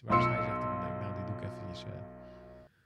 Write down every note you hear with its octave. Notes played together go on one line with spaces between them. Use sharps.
B1 F4 C6 E6 C#7